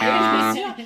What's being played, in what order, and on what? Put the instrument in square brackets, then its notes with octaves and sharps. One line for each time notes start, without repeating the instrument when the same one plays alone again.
[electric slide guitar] A2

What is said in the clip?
Et bien sûr,